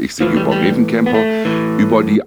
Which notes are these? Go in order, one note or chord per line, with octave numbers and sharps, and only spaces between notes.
A2 E3 F3
G3
G3
B3
A3
A2 E3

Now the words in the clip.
ich, Sigi Borgrevenkemper, über die